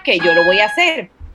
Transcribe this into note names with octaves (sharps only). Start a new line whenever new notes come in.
G#5